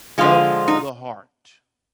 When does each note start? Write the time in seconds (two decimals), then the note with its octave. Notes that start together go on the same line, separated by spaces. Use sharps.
0.18 D3 F3 G#3 F4
0.68 D#4